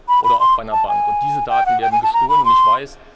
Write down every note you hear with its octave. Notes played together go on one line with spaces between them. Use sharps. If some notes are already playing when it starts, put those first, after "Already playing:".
B5
B5
C6
A5
G#5
G5
F#5
G5
G#5
A5
A#5
B5
C6